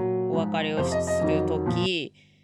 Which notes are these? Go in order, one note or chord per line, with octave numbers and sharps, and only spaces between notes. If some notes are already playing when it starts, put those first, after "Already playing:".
Already playing: A#2 F#3
G#2 F3
F2 C3 F3 C5
D#5
D#5
F2 D#3 F#3
A#2 F3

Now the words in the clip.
お別れをする時、